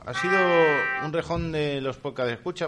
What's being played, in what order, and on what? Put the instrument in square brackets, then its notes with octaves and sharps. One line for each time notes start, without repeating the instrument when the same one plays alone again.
[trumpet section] C4 G4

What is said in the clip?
Ha sido un rejón de los podcast de escucha.